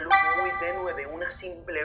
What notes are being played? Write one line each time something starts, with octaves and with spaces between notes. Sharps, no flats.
G5 D6 B6